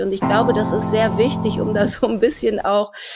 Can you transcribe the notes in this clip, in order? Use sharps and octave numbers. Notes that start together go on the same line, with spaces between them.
F2 A2 C3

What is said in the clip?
Und ich glaube, das ist sehr wichtig, um da so ein bisschen auch